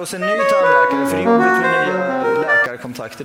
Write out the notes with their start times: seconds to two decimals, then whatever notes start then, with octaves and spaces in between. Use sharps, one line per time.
0.21 D#5
0.39 C#5
0.63 B4
0.90 C#4
1.08 F#2
1.25 A#3
1.39 F#4
1.63 C5
1.85 F#3
2.09 C4
2.23 A#4
2.48 D5